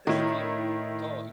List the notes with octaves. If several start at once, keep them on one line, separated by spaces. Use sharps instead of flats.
A2 D#3 E4